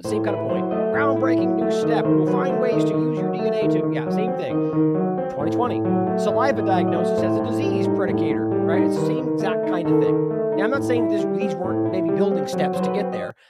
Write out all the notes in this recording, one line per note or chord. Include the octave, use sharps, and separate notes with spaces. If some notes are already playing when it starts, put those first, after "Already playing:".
A2 C5
E4 B4
F#3 C5
A3 D#5
A2 E5
E4
F#3
A3
E5
D#3 D#5
D#3 C5
F#3 B4
A3 C5
D#3 D#5
D#3
F#3
A3
D#3
D#3
F#3
C4
D#3 D#5
D#3
F#3
C4
A2
A2
F#3
A3
A2 E5
A2
D#5
F#3
D#5
A3
A2 C5
A2
G3
D#4
A2
A2
G3
D#4
D#3 B4
D#3
A3
D#4
D#3 A4
D#3
A3
D#4
A2
E4
G3
C4
A2
E4
G3
C4
F#3
F#3 C5
B4
C4
D#5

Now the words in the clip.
It's the same kind of point. Groundbreaking new step. We'll find ways to use your DNA to yeah, same thing. 2020, saliva diagnosis as a disease predicator. Right, it's the same exact kind of thing. Now, I'm not saying that this, these weren't maybe building steps to get there.